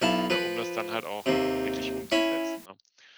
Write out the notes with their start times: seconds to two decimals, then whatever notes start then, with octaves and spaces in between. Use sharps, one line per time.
0.02 B1 E4 F5 A5
0.30 F3 B4
1.26 D#2 C3
2.12 C#4 E4